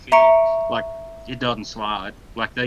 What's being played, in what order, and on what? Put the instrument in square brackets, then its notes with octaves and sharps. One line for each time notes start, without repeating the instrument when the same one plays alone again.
[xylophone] E5 A#5 C#6 C#7 D7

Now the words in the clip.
field, like it doesn't slide. Like they